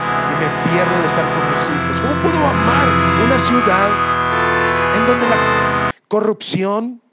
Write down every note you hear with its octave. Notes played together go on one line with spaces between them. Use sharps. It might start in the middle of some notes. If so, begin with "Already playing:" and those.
Already playing: D2 C3 E3 G#3 B3 E4 G#4
E4
E4
F2 C3 E3
E4 G#4
E2 B2 B3
F4 A4
G#4 B4
E2 C3 G#3 B3 A4 C5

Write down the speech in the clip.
y me pierdo de estar con mis hijos. ¿Cómo puedo amar una ciudad en donde la corrupción